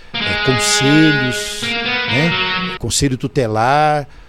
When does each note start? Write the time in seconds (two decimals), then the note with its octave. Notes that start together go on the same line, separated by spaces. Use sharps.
0.15 A#3
0.22 G#3
1.63 A#3
1.86 B3
2.08 A#3
2.32 F#3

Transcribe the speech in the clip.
é, conselhos, né? Conselho tutelar,